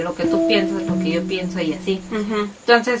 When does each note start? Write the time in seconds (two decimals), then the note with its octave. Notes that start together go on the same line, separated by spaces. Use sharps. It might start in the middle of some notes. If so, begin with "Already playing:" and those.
0.24 E4
0.89 F#3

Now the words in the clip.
lo que tú piensas, lo que yo pienso y así. Entonces